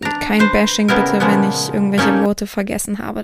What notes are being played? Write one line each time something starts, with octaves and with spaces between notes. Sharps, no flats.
D4 A#5
B4 C5
C#3 G3 B3 E4 A#4
A#2 C#3 F3 G#3 A#3 B3
A#3 C#4 D#4 G4 A4